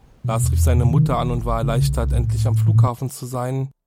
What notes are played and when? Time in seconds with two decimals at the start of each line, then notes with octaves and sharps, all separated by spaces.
0.24 B2
0.43 E2
0.77 C3
0.91 D#3
1.07 E1
1.34 F#1
1.63 C#3
1.81 C2
2.14 A2
2.68 A#2